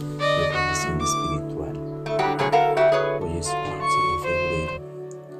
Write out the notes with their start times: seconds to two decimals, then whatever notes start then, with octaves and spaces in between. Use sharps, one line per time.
0.20 D5 D#5
0.52 F#4
1.00 D6
2.06 A3
2.19 F#3 G3 D4 F#4 G4
2.39 G2 C3 F#3 G#3 G#4 C#5
2.52 A4 A#4 F5 F#5
2.77 F#4 G4 E5
2.92 G#4 B4 C#5
3.46 F4
3.81 C#6
4.24 C5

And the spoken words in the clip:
preparación espiritual. Hoy es 11 de febrero